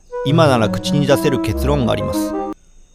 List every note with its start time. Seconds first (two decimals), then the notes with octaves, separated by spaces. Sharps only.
0.12 B4
0.27 B2
0.43 G#2
0.61 F#3
0.81 F#3
1.10 E4
1.49 C#2
1.80 G#3
2.00 C5
2.14 D#4
2.33 G4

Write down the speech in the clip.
今なら口に出せる結論があります。